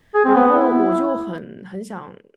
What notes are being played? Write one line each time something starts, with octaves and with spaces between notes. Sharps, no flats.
G#4
C4
B3
B3
E4